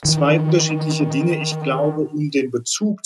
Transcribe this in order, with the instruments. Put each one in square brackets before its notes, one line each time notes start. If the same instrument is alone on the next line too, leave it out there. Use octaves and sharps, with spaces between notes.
[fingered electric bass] D#3 E3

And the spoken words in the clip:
zwei unterschiedliche Dinge. Ich glaube, um den Bezug